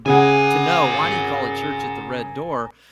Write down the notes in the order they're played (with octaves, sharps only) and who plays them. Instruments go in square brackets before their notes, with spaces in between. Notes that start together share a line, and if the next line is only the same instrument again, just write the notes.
[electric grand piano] C#3 G#4 F#5 [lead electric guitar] A#4 G#5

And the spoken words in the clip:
be to know why do you call it church at the red door?